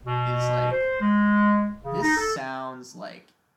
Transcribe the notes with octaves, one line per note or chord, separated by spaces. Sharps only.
B2
C5
G#3
C#3
D#4
A4